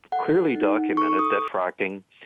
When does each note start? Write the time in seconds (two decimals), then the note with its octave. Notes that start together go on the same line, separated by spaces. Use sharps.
0.12 A4 F#5
0.55 D#4
0.97 A4 C#6
1.19 D#6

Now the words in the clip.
clearly documented that fracking